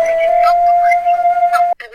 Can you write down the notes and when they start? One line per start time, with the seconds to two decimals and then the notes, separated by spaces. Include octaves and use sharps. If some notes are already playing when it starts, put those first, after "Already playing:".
Already playing: E5
0.28 F5